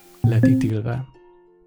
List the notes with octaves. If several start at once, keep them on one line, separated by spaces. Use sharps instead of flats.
A#2
C4